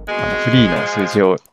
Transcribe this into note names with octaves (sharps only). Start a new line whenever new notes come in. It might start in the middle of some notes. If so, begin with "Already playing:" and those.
B2 G#3
B2
B2
F3
F3